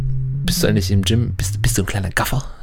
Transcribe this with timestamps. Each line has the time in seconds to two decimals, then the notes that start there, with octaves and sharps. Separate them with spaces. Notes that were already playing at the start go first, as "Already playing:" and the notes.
Already playing: C3
0.33 C#3
0.45 F3
0.56 F3
0.68 D#3
0.79 F#2
0.96 F2
1.10 F#2
1.26 F#2
1.38 F#2
1.49 G#2
1.61 A#2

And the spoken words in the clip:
Bist du eigentlich im Gym? Bist, bist du ein kleiner Gaffer?